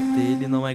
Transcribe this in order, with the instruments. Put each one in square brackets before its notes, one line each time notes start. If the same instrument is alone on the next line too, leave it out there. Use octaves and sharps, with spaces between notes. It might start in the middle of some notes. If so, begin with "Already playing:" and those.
Already playing: [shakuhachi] C4